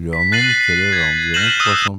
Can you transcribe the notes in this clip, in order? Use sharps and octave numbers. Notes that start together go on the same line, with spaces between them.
B6
F#6 A6 C7 D#7 F#7
G#6
F6 G6 A#6 D#7 E7 F#7
D#6 E6 F#6 D#7 E7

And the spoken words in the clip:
leur nombre s'élève à environ 300